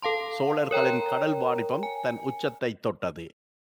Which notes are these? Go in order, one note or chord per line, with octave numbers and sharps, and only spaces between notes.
A4 F5 A5 C6
A#4 C#5 G5 A#5
G#5